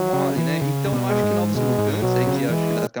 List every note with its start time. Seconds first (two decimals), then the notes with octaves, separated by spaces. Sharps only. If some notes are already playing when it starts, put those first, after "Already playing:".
Already playing: F#3
0.13 C#3
0.38 E3
0.62 C#3
0.86 C#3
0.92 B2
1.09 G#3
1.24 G#2
1.55 B2 G#3
1.79 G#2
2.02 B2 F#3
2.27 C#3
2.49 E3 G#3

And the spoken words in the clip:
role, né? Então eu acho que Novos Mutantes, aí que eu acho que dá até